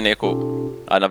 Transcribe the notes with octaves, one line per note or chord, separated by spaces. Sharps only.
B2 C#4 D#4 F4 G4 A4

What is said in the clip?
niinku aina